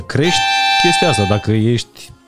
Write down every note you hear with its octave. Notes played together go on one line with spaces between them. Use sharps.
G5 A5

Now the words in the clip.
crești chestia asta dacă ești